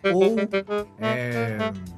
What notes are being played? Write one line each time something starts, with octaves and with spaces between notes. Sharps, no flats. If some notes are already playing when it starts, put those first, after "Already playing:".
G3
F#3
G3
G3
G#3
A3
A#3
A3